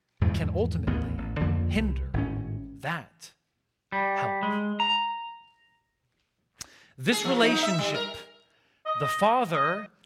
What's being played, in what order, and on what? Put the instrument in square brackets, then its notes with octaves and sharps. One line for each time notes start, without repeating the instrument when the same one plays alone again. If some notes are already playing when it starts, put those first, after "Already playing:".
[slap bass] E2 G#2 E3 F3
A1 D#2 A2 B3
A1
F2 D3 F3 A#3
C2
G#1 A2 C#4
[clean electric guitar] G3
G#3
A#5
[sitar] G#4
F3
D#4
E5
G3
A#4
[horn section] D#5
D#5